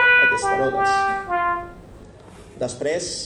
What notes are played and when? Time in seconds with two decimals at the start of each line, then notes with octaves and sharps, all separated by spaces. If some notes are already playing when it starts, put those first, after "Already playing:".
Already playing: B4
0.42 G4
0.71 G4
1.28 F4